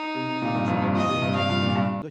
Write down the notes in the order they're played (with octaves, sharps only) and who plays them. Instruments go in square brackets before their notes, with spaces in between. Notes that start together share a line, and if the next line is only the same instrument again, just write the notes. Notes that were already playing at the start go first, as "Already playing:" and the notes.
Already playing: [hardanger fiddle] D#4
[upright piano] C3
C3
A#2
G2
F2
G2
[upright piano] A#2 [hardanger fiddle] D#5
[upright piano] C3
G2
[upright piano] G2 [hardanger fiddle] F5
[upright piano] G2
A#2
G2